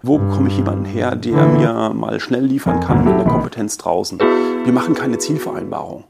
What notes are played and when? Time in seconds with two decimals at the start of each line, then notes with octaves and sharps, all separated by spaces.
0.13 G2
1.31 D3 E3
2.66 F2 A#4 G#5
2.89 G#1 D2 G2 A#2
3.05 F#3 A3 E4 G4 A4
3.25 A#1 B2 D#3 B5
4.20 B3 E4 F#4 G#4 B4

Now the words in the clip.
Wo bekomme ich jemanden her, der mir mal schnell liefern kann mit einer Kompetenz draußen? Wir machen keine Zielvereinbarung.